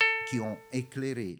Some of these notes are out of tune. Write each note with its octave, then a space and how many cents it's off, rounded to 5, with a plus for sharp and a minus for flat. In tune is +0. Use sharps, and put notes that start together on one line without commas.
A4 +20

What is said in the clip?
qui ont éclairé